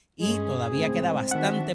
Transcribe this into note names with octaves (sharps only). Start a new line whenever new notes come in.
G2 G#3 C#4 G#4
C#2 A2 C4
D#3 D4 F#4 E5 F#5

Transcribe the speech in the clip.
Y todavía queda bastante